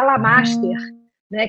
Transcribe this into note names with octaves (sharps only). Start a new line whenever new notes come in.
C3
D#3
A#3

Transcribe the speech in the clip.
ala master, né,